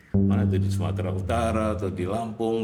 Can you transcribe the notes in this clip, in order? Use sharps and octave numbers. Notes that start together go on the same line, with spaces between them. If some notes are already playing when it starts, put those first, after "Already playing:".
G2
E2
F2
G2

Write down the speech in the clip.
mana tuh di Sumatera Utara atau di Lampung